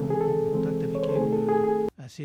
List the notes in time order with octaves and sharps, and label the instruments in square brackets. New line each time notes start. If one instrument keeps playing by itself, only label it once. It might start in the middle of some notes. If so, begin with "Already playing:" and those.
Already playing: [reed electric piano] C3 E3 G#3 C4 A4
G#4
A4
C3 E3 G#3 C4
C#5
C5
A4
D#3 A3 C4 G#4
A4
G#4
G#4